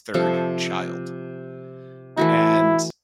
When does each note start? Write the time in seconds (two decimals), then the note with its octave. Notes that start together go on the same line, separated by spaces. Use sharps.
0.14 C3 F3 A4
2.17 E3 A3 E4 F#4